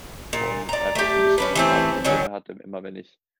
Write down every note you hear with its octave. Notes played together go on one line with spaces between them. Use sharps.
A#2
D5 A#5
A3 G4
C#4 D4 B4
E3 A3 C4
D3 D#3 F#3 C#4